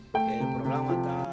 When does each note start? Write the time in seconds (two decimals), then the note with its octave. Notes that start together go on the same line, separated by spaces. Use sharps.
0.14 A3 G5
0.40 C3
0.65 C3
0.90 F3